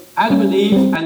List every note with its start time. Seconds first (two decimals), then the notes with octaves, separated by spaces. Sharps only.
0.30 G3 C#4
0.72 G3 C4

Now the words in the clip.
Adam and Eve and